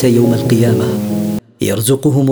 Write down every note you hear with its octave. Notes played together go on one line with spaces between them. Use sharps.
C3
E3 A3 C#4
B2
F#3 A3 C#4
G#2
E3 G#3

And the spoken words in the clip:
يوم القيامة. يرزقهم